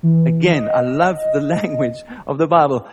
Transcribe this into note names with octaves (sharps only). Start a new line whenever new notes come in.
E3
D#5